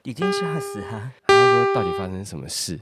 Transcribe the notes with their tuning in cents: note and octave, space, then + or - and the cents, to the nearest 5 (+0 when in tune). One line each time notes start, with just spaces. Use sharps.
G4 +35
G4 +5